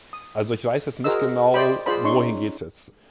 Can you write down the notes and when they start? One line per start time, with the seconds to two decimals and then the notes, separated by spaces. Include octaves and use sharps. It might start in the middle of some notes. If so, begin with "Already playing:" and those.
0.13 D#6
1.04 F#4 G#4 A#4 C5 D#5 E6
1.54 C5 D5 D#5 G5 B5
1.86 F4 G#4 C5 D5 B5
2.04 C#4 D#4 C6 C#6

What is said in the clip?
Also ich weiß jetzt nicht genau, wohin geht es jetzt.